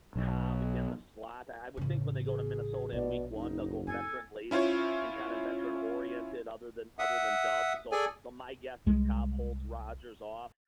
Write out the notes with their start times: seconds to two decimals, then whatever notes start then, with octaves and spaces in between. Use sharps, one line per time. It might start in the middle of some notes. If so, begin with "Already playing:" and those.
0.16 B1
1.77 A1 C#3
2.26 G#4
2.93 A#1 B2 D5
3.34 F#1 D#4
3.87 C4 D#4 A4 G#5
4.51 C#4 E4 F4 C5 C#5
6.99 E5 F#5 D#6
7.92 G#4 A4 D5 G#5
8.86 C2 G#3